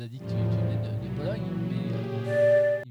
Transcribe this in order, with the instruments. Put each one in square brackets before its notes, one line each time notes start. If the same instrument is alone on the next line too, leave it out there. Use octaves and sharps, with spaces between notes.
[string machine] E2 C#3 F3 [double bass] A2 G3
[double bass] C2 A#2 [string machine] E3 F#3
[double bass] A#2 C#3
[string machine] G4 G#4
[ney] D5